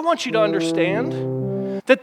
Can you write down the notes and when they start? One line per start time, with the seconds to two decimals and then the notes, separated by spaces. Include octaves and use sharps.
0.30 E3
0.86 C3
1.41 G3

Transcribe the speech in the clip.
want you to understand that